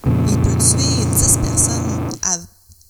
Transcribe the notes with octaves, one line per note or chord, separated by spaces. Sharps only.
F2 A#2 C#3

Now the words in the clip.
il peut tuer 10 personnes à-